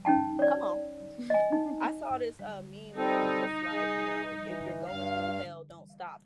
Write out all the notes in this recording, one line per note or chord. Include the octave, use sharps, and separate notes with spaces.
C#4 D#4 G5 A5
C#5 D5
D#5 G#5
D#4
G3 C4 D#4 A4
G#4
E3
G2 F5